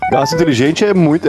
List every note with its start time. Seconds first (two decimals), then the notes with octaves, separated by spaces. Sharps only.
0.02 F#5
0.12 G5
0.22 A5
0.32 B4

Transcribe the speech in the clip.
Gasto inteligente é muito.